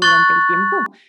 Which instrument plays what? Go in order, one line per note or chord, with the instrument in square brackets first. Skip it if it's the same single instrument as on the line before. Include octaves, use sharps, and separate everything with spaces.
[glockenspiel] C#6 F#6 A6 F#7